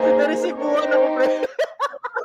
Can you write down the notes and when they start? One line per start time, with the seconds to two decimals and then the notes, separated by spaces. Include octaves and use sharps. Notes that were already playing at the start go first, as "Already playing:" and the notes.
Already playing: A#3 D#4 G#4 C5
0.55 C4 D#4 G4 A#4 C#5
0.85 C5
1.14 C5 D#5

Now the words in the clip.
naresibuhan ako, pre.